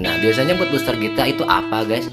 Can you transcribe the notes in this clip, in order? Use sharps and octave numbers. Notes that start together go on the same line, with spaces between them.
E4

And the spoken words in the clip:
Nah, biasanya mood booster kita itu apa guys?